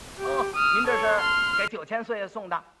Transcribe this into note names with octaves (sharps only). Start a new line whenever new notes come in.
G4
D#6 F6
A4 C#5
C6 F6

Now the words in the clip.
哦，您这是给九千岁送的？